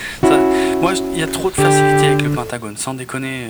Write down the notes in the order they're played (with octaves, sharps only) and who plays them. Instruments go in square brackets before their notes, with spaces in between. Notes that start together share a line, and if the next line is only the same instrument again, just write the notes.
[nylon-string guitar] C#4 E4 F#4
[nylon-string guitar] D3 [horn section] G4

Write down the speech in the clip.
ça moi, il y a trop de facilité avec le Pentagone, sans déconner.